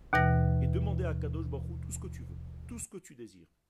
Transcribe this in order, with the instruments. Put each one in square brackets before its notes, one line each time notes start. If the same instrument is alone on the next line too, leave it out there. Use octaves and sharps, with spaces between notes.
[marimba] D#2 B2 E3 A#6